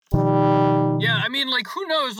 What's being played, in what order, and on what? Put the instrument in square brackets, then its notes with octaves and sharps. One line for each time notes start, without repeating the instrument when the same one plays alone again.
[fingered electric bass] B2 D#3 F3 [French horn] G3 [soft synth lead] D#4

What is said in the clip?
Yeah, I mean, like, who knows?